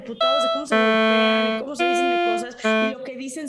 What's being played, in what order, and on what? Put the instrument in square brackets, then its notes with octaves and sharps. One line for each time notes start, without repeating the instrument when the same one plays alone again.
[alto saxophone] E5
A3
F4
A3